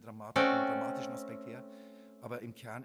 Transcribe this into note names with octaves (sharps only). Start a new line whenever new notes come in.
A3 C4 C#4 F#4 D5 G5